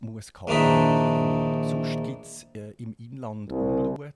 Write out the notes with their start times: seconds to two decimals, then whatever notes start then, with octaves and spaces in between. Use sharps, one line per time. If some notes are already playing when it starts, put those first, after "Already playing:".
0.47 A#1 D#3 E3 D4 D#4 B5
3.48 C2